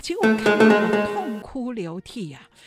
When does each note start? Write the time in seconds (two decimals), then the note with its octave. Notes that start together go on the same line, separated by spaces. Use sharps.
0.23 A3
0.46 G#3
0.60 A3
0.70 G#3
0.93 G#3